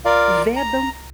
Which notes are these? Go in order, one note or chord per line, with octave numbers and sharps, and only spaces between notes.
F4 A#4 D5 F5
A#5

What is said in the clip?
vedam